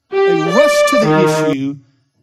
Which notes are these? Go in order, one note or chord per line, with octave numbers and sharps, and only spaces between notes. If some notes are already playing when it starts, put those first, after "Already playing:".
G4
D5
D#3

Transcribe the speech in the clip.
They rush to the issue